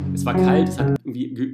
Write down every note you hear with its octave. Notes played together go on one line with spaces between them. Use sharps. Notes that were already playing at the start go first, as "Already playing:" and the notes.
Already playing: F#2 C#3
F#3
C#3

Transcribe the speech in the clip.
Es war kalt, es hat irgendwie